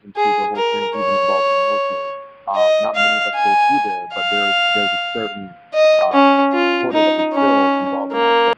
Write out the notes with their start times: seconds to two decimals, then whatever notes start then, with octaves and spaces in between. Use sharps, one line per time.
0.17 G#4
0.56 A#4
0.96 C#5
2.56 D#5
2.95 F5
3.35 G#5
4.14 F5
5.74 D#5
6.13 C#4
6.53 F4
6.92 D#4
7.33 C#4
8.12 A#3